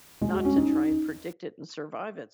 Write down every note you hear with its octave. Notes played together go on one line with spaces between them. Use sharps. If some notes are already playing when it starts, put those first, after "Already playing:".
G#3
F#4
C#4
D#4